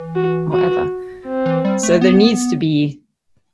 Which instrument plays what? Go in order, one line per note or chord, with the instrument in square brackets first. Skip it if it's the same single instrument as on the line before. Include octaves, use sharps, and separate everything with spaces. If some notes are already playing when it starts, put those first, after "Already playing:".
Already playing: [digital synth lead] E3
[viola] F#4
F#4
C4
[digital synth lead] E3
G3
A3
B3